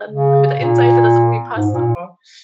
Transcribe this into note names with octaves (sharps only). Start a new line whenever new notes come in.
C#3
A#2
G#2
A#2